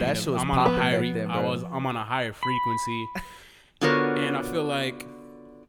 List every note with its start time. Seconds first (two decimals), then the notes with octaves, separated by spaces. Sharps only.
0.01 F3
0.66 B3 B4
2.43 B5
3.81 D3 B3 F4 F#4 A#4 C#5